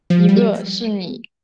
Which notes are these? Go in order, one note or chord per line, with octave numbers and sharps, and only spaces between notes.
F3
G3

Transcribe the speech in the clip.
一个是你。